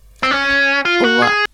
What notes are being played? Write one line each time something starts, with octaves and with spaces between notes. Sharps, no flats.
C4
C#4
F4
F#4
G#4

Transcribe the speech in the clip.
Och